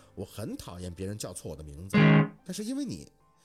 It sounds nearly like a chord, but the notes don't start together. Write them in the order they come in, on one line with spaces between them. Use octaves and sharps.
G#3 D#3 C#4